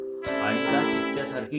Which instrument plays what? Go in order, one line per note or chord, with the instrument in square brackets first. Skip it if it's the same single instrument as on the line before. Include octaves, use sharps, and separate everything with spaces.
[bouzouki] A3 D4 F4 [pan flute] C#4 [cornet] E4
[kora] A2 G4 A#4